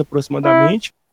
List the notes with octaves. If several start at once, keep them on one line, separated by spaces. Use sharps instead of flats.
E4